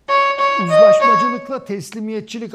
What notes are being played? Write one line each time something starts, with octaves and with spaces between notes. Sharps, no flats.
C#5
C#5
D#5
C#5